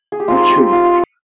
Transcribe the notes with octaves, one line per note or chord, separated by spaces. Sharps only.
G#4
G4
G#3 C4 D#4 F4
G4
F4